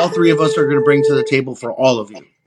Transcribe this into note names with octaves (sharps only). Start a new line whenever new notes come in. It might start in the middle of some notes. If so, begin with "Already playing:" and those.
A4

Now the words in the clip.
all three of us are going to bring to the table for all of you.